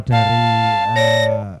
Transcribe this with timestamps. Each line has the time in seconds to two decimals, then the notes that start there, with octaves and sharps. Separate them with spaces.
0.12 F5 A5
0.96 C#5 D5 A#6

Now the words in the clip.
dari eh,